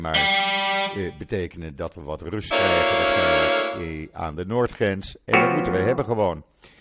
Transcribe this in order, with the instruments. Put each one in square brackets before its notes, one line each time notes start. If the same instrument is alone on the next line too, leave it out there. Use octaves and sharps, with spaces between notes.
[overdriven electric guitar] G3 G5
[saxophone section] D2 A#3 D4 E4 C#5 F5
[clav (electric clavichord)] F3 A3 B3 F#4 G4 C#5